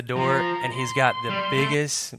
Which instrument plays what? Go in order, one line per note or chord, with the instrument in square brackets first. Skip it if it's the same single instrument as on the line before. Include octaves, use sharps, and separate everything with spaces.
[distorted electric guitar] F3 [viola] A#5
[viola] C6
[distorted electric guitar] G3
A3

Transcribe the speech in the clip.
door, and he's got the biggest,